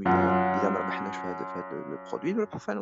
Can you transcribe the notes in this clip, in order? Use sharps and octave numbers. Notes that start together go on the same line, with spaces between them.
F#2 F4 F#5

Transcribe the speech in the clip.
ولاية. إذا ما ربحناش في هاد هاد le produit نربحو في un